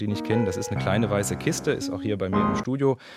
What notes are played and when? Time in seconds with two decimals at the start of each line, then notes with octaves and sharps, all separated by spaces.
0.11 A#3 D#4
0.31 A#4 B4 G#5
0.76 C2 C3 C#7
1.81 C#4
2.33 A#1 D#2 C3 G#3 C6 D#6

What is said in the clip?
die nicht kennen. Das ist eine kleine weiße Kiste, ist auch hier bei mir im Studio,